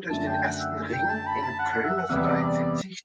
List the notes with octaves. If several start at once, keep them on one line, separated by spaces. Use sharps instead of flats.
F#2 D3 A3 A5
G5
F#5
E5
G5
A5
B5
A5
F#5
F#5
E5
F#5
E2 C3 G3 B3 E5
D5
D5
D5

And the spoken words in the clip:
durch den ersten Ring in Köln 1971,